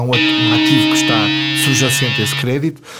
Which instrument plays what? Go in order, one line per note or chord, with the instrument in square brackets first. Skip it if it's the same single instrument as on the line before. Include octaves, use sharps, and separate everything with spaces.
[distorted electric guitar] C#3 [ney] D#4